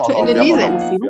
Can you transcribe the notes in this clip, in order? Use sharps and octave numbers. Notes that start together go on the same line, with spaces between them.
F3 B3 D#4 D#5
F3 A#3 D#4 G#5
F#5
F5
F#5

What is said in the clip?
aktuelle auch, wir Leseempfehlung?